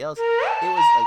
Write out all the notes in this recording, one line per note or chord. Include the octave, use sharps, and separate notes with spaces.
A#4
A5
A#5